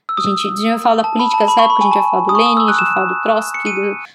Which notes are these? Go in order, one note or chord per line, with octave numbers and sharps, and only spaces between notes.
E6
D#6
A5
B5
A5
B5
C#6
B5
G#5
A5
D#6
C#6
D#6
E6
F#6
E7
C#7
D#7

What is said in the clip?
a, gente, a gente vai falar da política dessa época, a gente vai falar do Lenin, a gente vai falar do Trotsky, do,